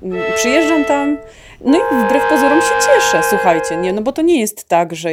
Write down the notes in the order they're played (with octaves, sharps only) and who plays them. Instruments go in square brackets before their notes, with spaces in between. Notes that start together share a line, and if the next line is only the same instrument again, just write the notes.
[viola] A4 E5
[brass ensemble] A#4 C5 G#5